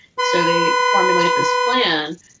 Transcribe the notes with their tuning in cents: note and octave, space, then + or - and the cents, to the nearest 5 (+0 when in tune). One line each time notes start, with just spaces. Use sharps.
B4 +0 C6 -40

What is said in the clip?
So they formulate this plan